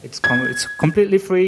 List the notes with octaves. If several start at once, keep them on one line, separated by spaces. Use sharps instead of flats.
G#6